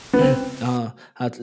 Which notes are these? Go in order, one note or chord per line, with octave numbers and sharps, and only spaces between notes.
B3
C4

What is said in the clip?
然 后啊！